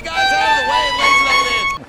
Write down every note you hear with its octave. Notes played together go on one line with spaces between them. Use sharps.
G5
A5
B5
C#6
C#6